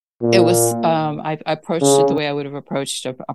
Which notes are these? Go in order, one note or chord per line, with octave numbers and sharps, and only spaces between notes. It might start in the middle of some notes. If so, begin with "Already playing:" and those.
A#2
C#3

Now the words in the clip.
It was um, I, I, approached it the way I would have approached a, a,